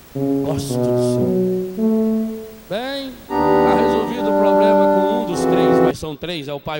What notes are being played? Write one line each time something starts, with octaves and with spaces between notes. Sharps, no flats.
C#3
B2
F#3
A3
D#2 B3 D4 G4 A#5
G3 D4
F2 C#3 E3 C4 F#4